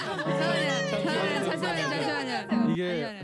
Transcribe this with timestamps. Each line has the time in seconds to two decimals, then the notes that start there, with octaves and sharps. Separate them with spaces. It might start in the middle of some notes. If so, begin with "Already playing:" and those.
0.24 D#3 F#3 C#4 A4 C5 C#5
1.15 C3 G4 A#4 E5 E6
1.67 G#5
1.98 A#4
2.18 G6
2.48 F#3 G#3 A#3 C4 D#4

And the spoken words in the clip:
잠시만요. 잠시만요. 잠시만요. 이게.